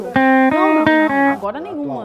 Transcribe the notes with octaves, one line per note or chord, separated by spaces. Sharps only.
C4
D#4
D#4
C#4